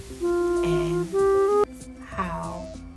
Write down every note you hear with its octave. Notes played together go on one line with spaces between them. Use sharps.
F4
G4
G#4